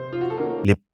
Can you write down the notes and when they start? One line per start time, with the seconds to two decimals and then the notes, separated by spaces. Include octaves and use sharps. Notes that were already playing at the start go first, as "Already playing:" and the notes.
Already playing: C3 C5
0.13 F4
0.21 F#4
0.30 A4
0.38 D#3 A#3 C#4 A#4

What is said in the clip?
les,